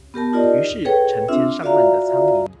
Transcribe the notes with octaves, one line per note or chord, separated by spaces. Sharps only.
B3 G4 A#4 A5
D#4 F4 G4 A#4 D5 D#5
G#4 A4 B4 C#5 G5
C4 D4 F4 E5 E6
F4 F#4 D5 E5 F5 A#5